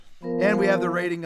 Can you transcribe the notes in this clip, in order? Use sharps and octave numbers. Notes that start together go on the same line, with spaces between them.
F3 B3 A#4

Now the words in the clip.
And we have the rating